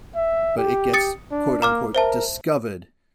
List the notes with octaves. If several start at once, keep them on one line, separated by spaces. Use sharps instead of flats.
E5
G4
D#6 A6 C#7
D4
A#3 A#5 D6 F6
A#4 C5 E5 A5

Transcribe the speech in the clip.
but it gets quote unquote discovered